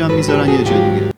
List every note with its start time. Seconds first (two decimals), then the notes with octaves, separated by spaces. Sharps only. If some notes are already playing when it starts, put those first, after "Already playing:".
Already playing: G#2 D#3 F#3
0.09 A4 B4
0.28 G4 A4
0.48 F#4 G#4
0.66 G#2 D#3 F#3 F4 G4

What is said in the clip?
هم می‌ذارن یه جا دیگه. و